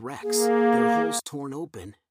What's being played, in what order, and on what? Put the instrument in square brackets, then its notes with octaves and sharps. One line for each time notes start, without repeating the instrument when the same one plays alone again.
[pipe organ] A#3 [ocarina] G#4